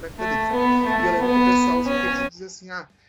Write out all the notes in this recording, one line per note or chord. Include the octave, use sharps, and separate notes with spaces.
A3
B3
A3
B3
C#4